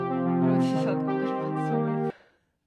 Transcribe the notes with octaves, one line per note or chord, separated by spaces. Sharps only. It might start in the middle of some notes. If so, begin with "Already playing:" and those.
Already playing: C3 F3 G4
C4
F3
C3
C4
D#3
D#3
G4
C4
D#3
G4
A#3
A#3